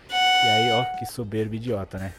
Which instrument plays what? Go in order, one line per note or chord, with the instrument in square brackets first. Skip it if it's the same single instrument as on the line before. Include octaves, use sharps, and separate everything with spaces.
[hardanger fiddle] F#5